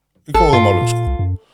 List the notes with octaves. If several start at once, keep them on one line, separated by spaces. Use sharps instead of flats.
G#1 A4
G2 F4
A#2
C2
F#2